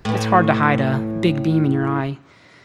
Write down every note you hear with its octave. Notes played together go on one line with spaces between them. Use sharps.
A2 E3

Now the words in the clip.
It's hard to hide a big beam in your eye,